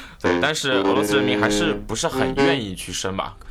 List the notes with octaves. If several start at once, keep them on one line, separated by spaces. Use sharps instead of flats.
F2
G2
G2
G#2
G#2
C3
C#3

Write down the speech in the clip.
对，但是俄罗斯人民还是不是很愿意去生吧。